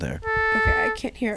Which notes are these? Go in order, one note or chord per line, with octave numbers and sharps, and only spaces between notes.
A4